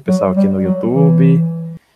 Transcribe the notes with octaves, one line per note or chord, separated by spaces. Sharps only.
F#3
G3
F#3
E3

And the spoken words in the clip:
pessoal aqui no YouTube.